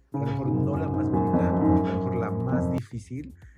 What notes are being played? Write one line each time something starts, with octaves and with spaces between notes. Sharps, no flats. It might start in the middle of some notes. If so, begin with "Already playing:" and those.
C#3
G#2
F#2
F#2
G#2
F#2
F2
F#2
G#2
F#2
F2